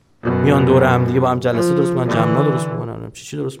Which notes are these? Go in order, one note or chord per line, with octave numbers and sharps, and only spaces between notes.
F#2 B2
F3
D3 E3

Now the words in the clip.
میان دور هم دیگه با هم جلسه درست می‌کنن جمنا درست می‌کنن چی چی درست